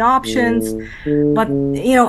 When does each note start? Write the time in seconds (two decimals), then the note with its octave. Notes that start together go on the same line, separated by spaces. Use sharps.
0.24 A2
1.06 D3
1.47 C#3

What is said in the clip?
options. But you know